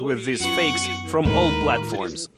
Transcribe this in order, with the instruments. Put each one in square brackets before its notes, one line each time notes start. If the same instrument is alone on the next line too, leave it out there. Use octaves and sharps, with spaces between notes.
[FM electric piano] F#2 B3 [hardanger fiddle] F#5 C#6
[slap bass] D#2 G#3 A3 [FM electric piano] A2 D#3 [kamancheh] A#4 [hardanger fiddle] B4